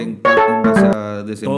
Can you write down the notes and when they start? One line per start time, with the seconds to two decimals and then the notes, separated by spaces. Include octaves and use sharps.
0.25 C#5
0.37 A4
0.64 A3
0.76 G3